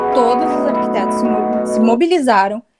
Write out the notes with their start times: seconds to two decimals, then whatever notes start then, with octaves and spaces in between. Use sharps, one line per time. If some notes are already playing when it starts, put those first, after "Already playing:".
Already playing: B2 F#3 C#4 F#4 G#4 B4
0.12 B3 E4
0.41 A2 D#4
0.68 F#3 E4
0.96 D#4 E4
1.25 D#4 F#4
1.53 B2
1.81 A3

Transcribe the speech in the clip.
todos os arquitetos se, mo se mobilizaram